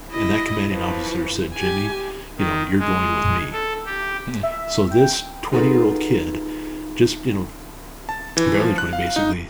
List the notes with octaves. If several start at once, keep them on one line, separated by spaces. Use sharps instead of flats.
E4 D#5
E3 F3
G4 G#5
D#3
G#3
A4
G4
E5
G5
D#4 F4 F#4 G#4 A4 B4
A5
E3
F3
F#6
F5
D#4